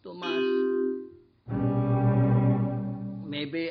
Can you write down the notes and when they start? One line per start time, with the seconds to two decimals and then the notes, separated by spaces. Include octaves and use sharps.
0.22 C4 D#4 F4 G4
1.49 A#1 B2 G3 C#4